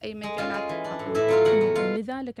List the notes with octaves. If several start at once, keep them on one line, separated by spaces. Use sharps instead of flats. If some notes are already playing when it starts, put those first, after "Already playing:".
G#3
C#4 F4 F5
G#3
E3
D4
A2
A2 E4 E5
F#3 F4 F5
E2 F#4 F#5
B3
B2 F4 F5